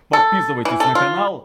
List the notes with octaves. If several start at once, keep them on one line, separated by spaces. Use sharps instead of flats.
A4
E3
A4
F4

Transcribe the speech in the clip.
Подписывайтесь на канал.